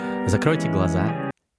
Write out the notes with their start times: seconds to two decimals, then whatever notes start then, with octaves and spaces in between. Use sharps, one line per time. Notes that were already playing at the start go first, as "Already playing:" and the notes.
Already playing: G3 B3 A#4
0.45 E3 G#3 C#4
1.08 C#3 G3 C#4 G#4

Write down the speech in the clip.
Закройте глаза.